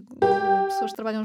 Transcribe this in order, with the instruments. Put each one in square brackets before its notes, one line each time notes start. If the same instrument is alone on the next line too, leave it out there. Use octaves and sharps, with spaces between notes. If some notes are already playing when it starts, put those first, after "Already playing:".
[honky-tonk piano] G4